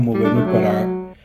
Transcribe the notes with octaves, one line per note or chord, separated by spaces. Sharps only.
G3
D4
A3
F#3